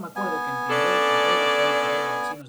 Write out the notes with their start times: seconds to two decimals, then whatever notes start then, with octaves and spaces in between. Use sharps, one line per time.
0.16 B3 G#5
0.70 C#4 D4 A4 D5